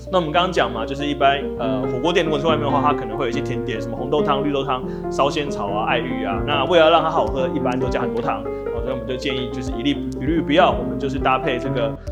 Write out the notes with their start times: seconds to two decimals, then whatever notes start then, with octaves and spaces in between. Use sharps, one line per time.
0.13 F4
0.34 E3
0.56 G3
0.77 C#4
0.99 F4
1.20 G3
1.41 A#3
1.63 C3
1.83 G#4
2.05 F4
2.26 G#3
2.48 A#2
2.69 C4
2.90 G4
3.11 F4
3.33 A#2
3.54 A#3
3.76 C#4
3.97 F4
4.18 G#3
4.40 G3
4.61 G3
4.82 F3
5.04 F4
5.25 E3
5.47 G#3
5.67 E3
5.89 E3
6.10 C4
6.31 A#2
6.52 E4
6.74 E4
6.96 C#4
7.17 G3
7.38 F3
7.60 C3
7.81 G3
8.02 A#3
8.23 C#4
8.45 G#4
8.66 A#4
8.87 C#5
9.09 C5
9.30 G#4
9.52 C4
9.72 F4
9.94 C3
10.16 G3
10.36 F3
10.58 G#3
10.80 C3
11.01 C3
11.21 G4
11.43 E4
11.65 C#3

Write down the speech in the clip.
那我们刚刚讲嘛，就是一般呃火锅店如果去外面的话，它可能会有一些甜点，什么红豆汤、绿豆汤、烧仙草啊、爱玉啊。那为了让它好喝，一般都加很多糖，哦，所以我们就建议就是一律一律不要，我们就是搭配这个